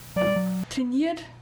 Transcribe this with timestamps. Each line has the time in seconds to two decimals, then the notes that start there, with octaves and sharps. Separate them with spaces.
0.16 F#3 D5
0.26 G3
0.36 F#3